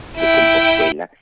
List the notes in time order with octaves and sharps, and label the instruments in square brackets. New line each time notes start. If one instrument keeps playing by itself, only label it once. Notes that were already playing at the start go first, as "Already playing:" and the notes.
[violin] E4 G5